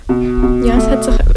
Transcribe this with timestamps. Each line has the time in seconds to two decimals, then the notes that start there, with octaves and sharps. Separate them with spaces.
0.09 B2
0.43 B2
0.76 A3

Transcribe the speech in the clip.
Ja, es hat sich